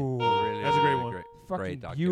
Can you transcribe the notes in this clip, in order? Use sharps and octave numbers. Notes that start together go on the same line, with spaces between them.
A#4
A#4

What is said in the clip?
Ooh. A really, That's a great really one. Great, Fucking great documentary.